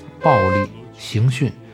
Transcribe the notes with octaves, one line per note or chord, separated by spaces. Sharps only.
C5